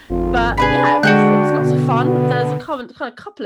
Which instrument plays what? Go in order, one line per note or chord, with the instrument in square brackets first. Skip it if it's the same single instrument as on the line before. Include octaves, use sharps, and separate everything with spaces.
[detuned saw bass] G#1 [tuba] F2 [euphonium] F4
[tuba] C3 [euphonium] D4 [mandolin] G#4 B4 B5
[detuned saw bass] D3 [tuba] G#3 [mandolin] F#4 G5 F#6
[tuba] B2
[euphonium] B3